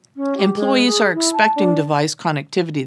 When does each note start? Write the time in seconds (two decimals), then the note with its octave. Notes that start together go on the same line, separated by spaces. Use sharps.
0.16 C#4
0.37 G4
0.56 G#3
0.86 G#4
1.14 E4
1.33 A5
1.56 D4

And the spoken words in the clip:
employees are expecting device connectivity.